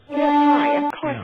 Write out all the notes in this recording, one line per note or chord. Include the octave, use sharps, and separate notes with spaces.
D4